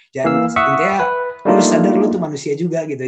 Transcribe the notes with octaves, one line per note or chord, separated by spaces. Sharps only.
E3 A#3 F5 E6
E5 F#5 C#6 D#6 E6 F#6
B4
G3 A3 A#3 D4 D#4 F4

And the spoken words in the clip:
Dan intinya lu harus sadar lu tuh manusia juga gitu.